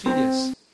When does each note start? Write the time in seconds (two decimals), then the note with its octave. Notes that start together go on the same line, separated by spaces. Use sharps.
0.06 C4